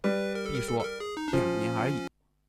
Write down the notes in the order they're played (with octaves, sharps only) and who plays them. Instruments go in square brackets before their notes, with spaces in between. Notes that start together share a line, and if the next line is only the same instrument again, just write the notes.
[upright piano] G3 [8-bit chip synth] B4
[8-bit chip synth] A#4
A4
A#4
A4
A4
A#4
G#4
D#4
D4
[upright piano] F3 [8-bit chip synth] C#4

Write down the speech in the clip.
？B 说：两年而已。